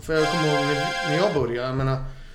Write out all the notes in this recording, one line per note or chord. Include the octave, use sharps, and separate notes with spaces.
C5 F5 G5 C6 G6 G#6